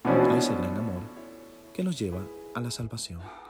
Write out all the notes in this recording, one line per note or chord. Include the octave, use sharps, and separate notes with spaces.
B2 E3 F3 C#4 D4 F#4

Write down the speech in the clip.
a ese gran amor que nos lleva a la salvación.